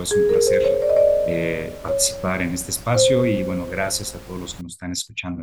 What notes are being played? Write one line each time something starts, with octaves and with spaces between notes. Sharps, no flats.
G#4
A#4
C5
C#5
D5
D#5
D5
C#5
C5